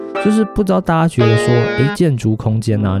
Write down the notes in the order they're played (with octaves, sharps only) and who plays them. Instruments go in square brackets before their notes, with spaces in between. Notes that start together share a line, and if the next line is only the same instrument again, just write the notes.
[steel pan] G4 D5 E6
[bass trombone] A#2 [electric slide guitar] G#3 [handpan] G#4 [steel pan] D#5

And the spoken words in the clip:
就是不知道大家觉得说，诶，建筑空间呢？